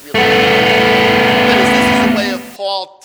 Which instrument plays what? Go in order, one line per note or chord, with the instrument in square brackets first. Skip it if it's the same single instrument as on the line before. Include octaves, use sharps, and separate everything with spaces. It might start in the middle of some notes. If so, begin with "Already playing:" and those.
[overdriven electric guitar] A3 B3